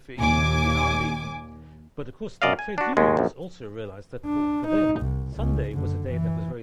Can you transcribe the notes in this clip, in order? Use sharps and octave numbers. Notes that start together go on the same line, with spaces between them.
D#2 A#2 G#5 D6
F#2 D5 D#5 F5
G#5
D4 F#4
D#2 G#3
A#1 F#2
D4
D#4
C2
C#2
F#1 D3
E3